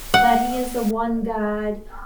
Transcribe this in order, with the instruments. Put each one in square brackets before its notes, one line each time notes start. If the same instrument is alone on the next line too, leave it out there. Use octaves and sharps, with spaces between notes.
[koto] F#5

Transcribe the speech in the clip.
That he is the one God.